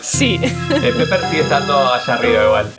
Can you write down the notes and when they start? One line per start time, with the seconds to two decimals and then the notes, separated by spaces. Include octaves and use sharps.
0.14 F2 C3 E3 F4
0.54 E6 G#6
1.23 G3 F4 G#4 F#5
2.23 E2 B3 F5 A#5 D6